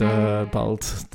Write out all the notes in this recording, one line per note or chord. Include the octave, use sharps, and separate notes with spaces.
G#3